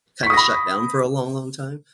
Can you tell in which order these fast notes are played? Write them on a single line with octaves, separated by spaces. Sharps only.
B6 C#6 D#6 A#6 B5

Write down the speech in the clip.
kind of shut down for a long, long time.